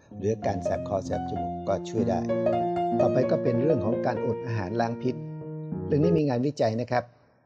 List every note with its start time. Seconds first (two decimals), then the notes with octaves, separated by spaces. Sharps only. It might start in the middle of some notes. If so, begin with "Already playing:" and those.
0.11 G#2
0.42 F2 F5
0.66 D#5
0.73 C3
1.05 F2
1.12 F#5
1.36 F3 F5
1.67 F3
1.98 A#2
2.29 F3 C#5
2.46 D#5
2.53 F5
2.60 F3
2.76 F5
2.92 A#2
2.99 D#5
3.23 F3 C#5
3.46 C#5
3.54 F3
3.70 D#5
3.85 A#2
3.92 C5
4.16 F3 A#4
4.47 F3
4.78 A#2
5.10 D#3
5.41 D#3
5.72 F#2
6.03 F3 G#4